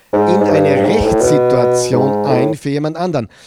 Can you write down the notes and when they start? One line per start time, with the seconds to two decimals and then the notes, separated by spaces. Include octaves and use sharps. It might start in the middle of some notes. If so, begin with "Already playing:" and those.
0.13 G#2
0.41 G#2
0.49 G2
0.77 G2
0.85 G#2
1.03 A2
1.21 B2
1.93 G#2
2.29 A2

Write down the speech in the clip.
in eine Rechtssituation ein für jemand anderen.